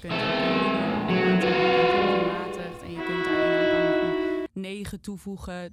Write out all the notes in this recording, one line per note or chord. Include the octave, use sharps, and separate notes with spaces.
D#3 E3 G#3 C4 E5
A#1 E2 A2
F#3
F4 F#4 B4
G3 G#3
E4 F#4
D#4